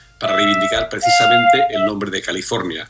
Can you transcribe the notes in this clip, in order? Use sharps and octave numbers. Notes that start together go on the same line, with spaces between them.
E5
F5
E5